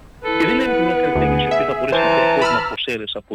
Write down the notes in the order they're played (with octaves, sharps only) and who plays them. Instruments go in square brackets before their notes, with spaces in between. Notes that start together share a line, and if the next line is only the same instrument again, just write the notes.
[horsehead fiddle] E4 B4 [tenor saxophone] A4
[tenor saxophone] B3
[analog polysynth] D2 [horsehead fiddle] G#4
[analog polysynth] E5
[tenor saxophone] E3 [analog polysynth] C5 [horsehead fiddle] A5 A#5
[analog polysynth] B5 E6 F6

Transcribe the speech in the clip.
Και δεν είναι μια καλλιτέχνη η οποία θα μπορέσει να φέρει κόσμο από σέρες, από